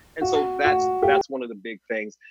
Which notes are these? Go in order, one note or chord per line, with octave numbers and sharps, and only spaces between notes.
F#4
F#4
G4